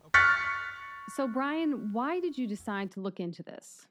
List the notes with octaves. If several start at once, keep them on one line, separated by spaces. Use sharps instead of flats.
C#6 F6 F#6 A6 B6 C#7